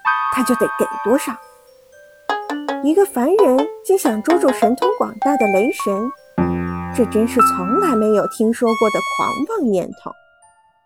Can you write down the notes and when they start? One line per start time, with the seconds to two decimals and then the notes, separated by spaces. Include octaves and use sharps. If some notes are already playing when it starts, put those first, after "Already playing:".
0.05 A5 B5 C#6 D#6 G6
2.29 G#4
2.50 D4
2.69 C#4
3.39 B4
3.58 A4
4.05 G3
4.30 C#3
4.48 G#3
4.62 F5
4.82 B4
5.22 G5
5.40 D7
5.80 C#6
6.38 F2
7.39 E6
8.67 C#6